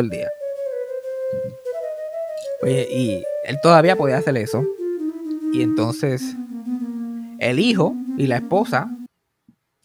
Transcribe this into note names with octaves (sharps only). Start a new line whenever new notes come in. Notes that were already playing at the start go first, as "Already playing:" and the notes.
D5
C#5
C#5
C5
B4
C5
C5
B4
E5
D#5
D#5
E5
D#5
C#5
B4
C5
C#5
D5
D#5
A4
A4
G4
F4
D#4
E4
D#4
D#4
C4
B3
A#3
B3
A#3
B3
C4
C#4
B3
C4
C#4
A#3
B3
A#3
B3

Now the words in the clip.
el día. Pues, y él todavía podía hacer eso. Y entonces el hijo y la esposa,